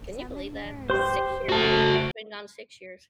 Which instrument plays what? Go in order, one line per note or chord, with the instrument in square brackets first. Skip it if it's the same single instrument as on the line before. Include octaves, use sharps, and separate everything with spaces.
[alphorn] G4 [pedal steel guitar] C5 C6
[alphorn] A3 [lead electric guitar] F#4 A5